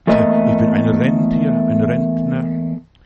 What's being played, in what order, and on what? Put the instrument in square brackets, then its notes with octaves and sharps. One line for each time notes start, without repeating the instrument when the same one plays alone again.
[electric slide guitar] E2 A3 A#3 D#5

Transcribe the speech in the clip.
Ich bin ein Rentier, ein Rentner.